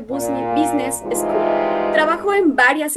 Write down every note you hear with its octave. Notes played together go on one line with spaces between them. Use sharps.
A#2
C3 E3 G3 G#3 D#4 F4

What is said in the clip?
Business School. Trabajó en varias